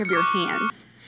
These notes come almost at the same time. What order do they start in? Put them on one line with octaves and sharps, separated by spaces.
C#7 F6 D6 C#6 F#6